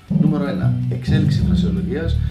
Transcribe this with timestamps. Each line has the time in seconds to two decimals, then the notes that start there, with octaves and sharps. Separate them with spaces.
0.10 D#3 F3 G3 A3
0.28 F#3
0.63 B2
1.08 G#2 B2 D3 G3
1.39 C#2 G#2 F3 G3
2.05 D1